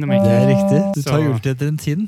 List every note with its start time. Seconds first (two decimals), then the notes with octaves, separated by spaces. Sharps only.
0.08 G3